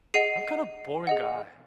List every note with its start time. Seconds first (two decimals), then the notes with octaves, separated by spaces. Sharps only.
0.14 G#4 D#5 F#5 C7 D#7
1.07 G#4 D#5 F#5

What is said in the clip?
I'm kind of boring guy.